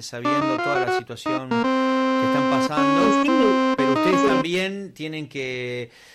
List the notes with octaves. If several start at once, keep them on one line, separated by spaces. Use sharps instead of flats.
D4
D#4
F4
F#4
F#4
D#4
A#3
C4
C#4
C4
C4
D#4
C#4
C4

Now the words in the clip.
sabiendo toda la situación que están pasando, pero ustedes también tienen que